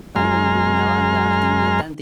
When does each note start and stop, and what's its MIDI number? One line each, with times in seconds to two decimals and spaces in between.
0.16 1.81 42
0.16 1.81 56
0.16 1.81 80
0.16 1.81 82
0.16 1.81 84
0.16 1.81 89